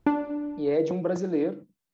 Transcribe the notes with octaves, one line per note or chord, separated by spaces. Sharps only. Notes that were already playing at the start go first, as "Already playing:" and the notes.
D4